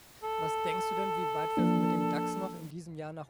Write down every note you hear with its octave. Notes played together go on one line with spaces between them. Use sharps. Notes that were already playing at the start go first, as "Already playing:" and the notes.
A4
F3 A#3 D4